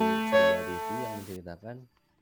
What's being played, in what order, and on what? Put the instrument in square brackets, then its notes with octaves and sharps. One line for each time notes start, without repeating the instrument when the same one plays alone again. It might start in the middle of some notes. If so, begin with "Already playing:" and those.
Already playing: [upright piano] A3
[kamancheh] C#5